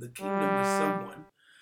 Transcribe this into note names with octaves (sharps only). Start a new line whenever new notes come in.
G3